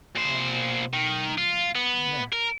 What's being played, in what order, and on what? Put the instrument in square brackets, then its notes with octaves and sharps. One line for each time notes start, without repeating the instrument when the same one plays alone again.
[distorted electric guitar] A#2 C5
D#3
F4
B3
A#4